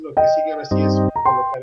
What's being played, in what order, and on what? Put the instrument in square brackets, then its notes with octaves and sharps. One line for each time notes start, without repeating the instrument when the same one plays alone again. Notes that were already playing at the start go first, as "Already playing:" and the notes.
[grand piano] D#5 G5
[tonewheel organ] G2 G3 C4 D#4
[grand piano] A#5
G5 C6